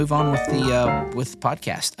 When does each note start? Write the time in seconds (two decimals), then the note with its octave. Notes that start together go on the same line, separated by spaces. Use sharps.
0.18 A4 F5 D6 F#7
0.33 D5 D#5 F#5 A6 C#7
0.47 D3 E3 F#4
0.61 C#6 E6 F#6
0.85 D2 C#5 F5 A#5 E6 C7
1.00 G4